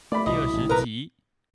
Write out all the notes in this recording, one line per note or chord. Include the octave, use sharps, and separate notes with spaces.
A3 D5 B5
C2 B2 E4 D#5
A1
B1 B2 D#3 A#4 B4 A#5